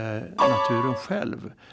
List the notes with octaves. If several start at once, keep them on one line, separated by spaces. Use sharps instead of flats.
C#5 A5 B5 C#6 D6